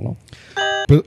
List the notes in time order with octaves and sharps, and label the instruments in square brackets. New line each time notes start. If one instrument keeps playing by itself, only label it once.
[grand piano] G4 D#5 [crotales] G6 G#6 F#7